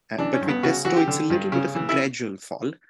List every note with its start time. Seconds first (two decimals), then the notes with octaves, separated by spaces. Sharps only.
0.18 E3 D4
0.33 C#4
0.41 G2
0.48 B3
0.63 C#3 F#4
0.85 E3 F#4
0.97 G4
1.07 D3
1.30 G2
1.52 C#3
1.75 E3
1.89 E4